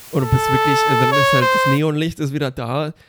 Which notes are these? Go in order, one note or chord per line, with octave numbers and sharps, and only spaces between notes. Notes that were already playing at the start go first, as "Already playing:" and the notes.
A4
C#5
C5